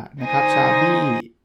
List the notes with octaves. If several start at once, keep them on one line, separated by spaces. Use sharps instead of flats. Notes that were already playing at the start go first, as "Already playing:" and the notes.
D3 D#4 C5 G#5 D#6 A#6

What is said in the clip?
นะครับชาบี้